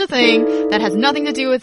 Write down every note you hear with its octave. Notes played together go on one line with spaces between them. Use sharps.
D#4 E4 A4 B4 D5 F5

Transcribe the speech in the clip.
a thing that has nothing to do with